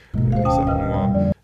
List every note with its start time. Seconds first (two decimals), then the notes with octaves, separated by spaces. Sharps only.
0.14 G#2 B2 D3 G#3 A#3
0.32 D1 D#2 C5 F5
0.45 C#4 G5 A5 D#6
0.67 A#2 D3 A#4 B4 D#5 F5
0.94 F#2 B2 G3
1.14 F2 A#2 D3 D5